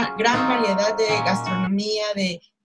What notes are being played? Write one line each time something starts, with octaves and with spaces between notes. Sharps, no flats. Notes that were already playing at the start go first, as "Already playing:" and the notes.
Already playing: F#3 C#4 F4 G#4
F#3 C4 D#4 F4
A#2 F#3 C#4
F#4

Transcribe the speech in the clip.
gran variedad de gastronomía, de